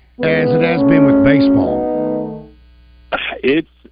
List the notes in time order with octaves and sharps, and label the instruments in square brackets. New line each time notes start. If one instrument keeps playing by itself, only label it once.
[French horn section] C#3 E3 G#3 B3
B2 G#3 A3 C#4
C#3 F#3 A3
B3 D#4
D#3 A3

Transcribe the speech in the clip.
as it has been with baseball? It's